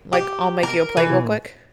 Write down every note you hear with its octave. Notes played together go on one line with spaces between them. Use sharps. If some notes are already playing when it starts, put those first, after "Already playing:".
G4
A#4
E3